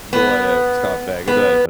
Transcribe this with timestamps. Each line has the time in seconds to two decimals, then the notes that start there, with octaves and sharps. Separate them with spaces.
0.13 B3
1.28 B3